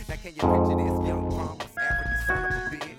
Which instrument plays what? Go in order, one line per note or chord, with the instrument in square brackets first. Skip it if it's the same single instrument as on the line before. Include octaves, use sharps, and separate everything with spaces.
[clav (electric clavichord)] F2 G#2
[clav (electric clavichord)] F5 [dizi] G#6
[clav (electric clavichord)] F#4